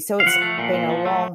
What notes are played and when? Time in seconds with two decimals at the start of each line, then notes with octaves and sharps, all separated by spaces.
0.20 F5
0.26 F3 F#5
0.42 A3
0.58 A#2
0.73 A#2
0.90 F3
1.05 A3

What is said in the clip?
So it's been a long,